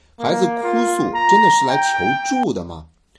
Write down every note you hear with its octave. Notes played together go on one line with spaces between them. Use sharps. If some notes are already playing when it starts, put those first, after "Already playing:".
A#3
F4
A#5
G5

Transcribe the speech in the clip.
孩子哭诉真的是来求助的吗？